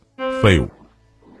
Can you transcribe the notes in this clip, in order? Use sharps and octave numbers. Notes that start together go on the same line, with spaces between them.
C4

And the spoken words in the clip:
“废物”，